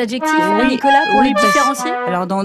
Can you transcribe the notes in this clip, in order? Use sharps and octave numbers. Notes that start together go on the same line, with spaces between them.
D#4
G#5
D5
B3